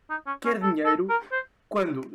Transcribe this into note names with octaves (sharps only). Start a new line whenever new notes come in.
D#4
C#4
C#4
A4
A4
A#4
C5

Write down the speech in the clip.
quer dinheiro quando.